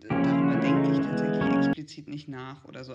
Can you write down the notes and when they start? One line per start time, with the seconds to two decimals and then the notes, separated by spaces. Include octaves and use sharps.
0.10 C#3 F3 A#3 C#4 G4
0.24 E4
0.32 F4
0.44 F#4
0.54 C#3 E3 A3 C#4 E4
0.65 F4
0.76 D#4
0.98 E3 G#3 B3
1.41 C#3 F#3 A#3 C#4 C#5